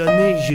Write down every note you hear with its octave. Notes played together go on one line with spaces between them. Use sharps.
D#5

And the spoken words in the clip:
années, je